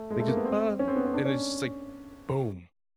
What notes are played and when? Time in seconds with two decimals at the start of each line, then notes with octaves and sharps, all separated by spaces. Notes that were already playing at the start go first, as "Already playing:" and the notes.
Already playing: A3
0.10 G#3
0.19 A3
0.28 A#3
0.37 B3
0.45 C4
0.79 C#4
0.88 C4
0.96 B3
1.05 C4
1.14 D4
1.25 C#4